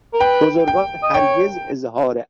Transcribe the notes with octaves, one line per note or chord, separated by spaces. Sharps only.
A#4
B4 G5
G5
D#5
C#5 G5